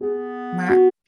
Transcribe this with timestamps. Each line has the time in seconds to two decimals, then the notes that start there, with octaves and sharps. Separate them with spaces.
0.01 B3 G#4
0.69 F#4